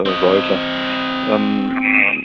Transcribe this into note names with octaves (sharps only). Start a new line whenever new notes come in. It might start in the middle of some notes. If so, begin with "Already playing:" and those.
C4 D#5